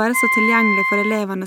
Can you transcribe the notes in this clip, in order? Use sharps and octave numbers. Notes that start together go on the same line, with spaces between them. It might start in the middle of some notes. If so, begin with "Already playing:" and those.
C6